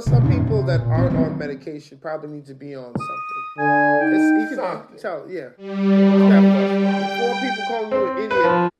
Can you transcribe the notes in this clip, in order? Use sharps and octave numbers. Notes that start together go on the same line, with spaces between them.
D2 B2 D3
F#2 A#2 D#3 C#4
C3
A#2
A1 C4
D#3 F#3 B3 C4
D#6
D3 G#5
D#4 G5
G3
G5
C4
B4
F3